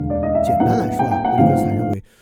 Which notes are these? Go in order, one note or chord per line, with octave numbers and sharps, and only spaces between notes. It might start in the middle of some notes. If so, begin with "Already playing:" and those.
Already playing: E1 D2 D3 F5
D5
D#5
E5
F5
A#1 A2 F#3 B3 F#5
G5
G5
F#5
G#1 G2 D3 F3 A3 F5